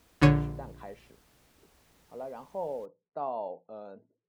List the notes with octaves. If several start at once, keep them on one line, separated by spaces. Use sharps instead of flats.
A#1 D3 C#5 D#7